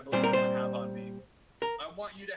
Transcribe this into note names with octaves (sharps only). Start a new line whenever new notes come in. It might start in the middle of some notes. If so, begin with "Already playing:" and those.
A#2 G3 C4 C5
A#4
C5
A#4